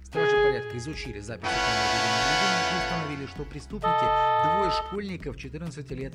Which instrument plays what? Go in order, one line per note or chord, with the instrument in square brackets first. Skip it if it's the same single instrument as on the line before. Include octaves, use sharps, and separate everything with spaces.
[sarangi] G#4
[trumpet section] A3 C#4 E4 F4 B4 F#5
[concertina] A4 D#5